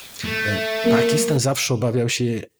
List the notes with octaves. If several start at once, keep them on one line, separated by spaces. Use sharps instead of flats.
A3
A#3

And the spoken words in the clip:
E, Pakistan zawsze obawiał się